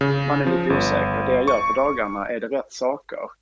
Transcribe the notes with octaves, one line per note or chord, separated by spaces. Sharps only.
C#3
F3
G1
C#6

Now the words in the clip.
man är lite osäker. Det jag gör på dagarna, är det rätt saker?